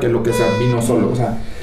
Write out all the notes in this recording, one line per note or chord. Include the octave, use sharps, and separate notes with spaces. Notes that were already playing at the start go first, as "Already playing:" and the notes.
B4
B2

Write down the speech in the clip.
que lo que sea, vino solo. O sea,